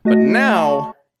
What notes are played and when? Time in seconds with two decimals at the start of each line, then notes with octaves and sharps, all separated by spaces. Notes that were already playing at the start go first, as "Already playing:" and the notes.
0.05 A3 F#4 D#5 A#6
0.53 A5 C#6